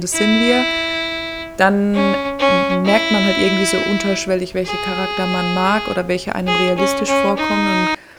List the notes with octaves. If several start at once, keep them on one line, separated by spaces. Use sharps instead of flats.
E4
C#4
C#4
E4
G#4
G#4
C#4
C#4
D#4